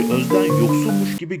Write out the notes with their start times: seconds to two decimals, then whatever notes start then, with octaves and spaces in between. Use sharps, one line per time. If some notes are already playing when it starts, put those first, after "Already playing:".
Already playing: A#3 A4
0.11 F3
0.30 D4 A#4
0.50 D3
0.69 D4
0.89 G3